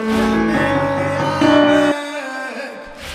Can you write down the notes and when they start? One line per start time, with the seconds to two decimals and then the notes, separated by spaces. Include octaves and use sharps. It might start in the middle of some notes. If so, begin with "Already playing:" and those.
Already playing: A3
0.11 F#2
0.33 E3
0.54 G1 C#4
0.75 G1
0.98 G1
1.20 G1
1.41 B1 D4
1.63 B1